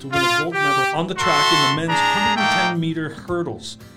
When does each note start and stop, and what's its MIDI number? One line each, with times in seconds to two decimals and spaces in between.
0.12 0.41 65
0.53 0.92 67
1.18 1.76 66
1.18 1.76 69
1.18 1.76 76
1.18 1.76 84
1.88 2.34 62
1.88 2.34 68
1.88 2.34 82
2.36 2.71 57
2.36 2.71 58
2.36 2.71 63
2.36 2.71 79